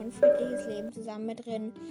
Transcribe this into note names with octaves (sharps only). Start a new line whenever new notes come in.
D5